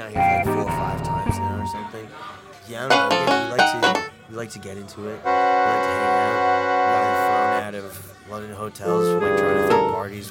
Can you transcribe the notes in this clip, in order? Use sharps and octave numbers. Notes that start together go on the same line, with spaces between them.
F2 A#2 C#3 F5 G5
G#2 E3 B3 D#4 G4
D1 E2 C3 A#5
F#2 A#3
C#4 B4 F5 F#5
F3 A4
C#4 F#4
D#4 F#5 G5
F#3 C4 F#4 B4
A4
C#4 F#4 B4 C5 F#5
F3 A4
A1 D2 G2 G#4
A4 A#4